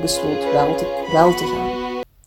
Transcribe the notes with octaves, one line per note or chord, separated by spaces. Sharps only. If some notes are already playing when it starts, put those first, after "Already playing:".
Already playing: C#4 F4 G#4
B4
B4
B3 F#4 B5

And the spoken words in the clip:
besloot wel te, wel te gaan.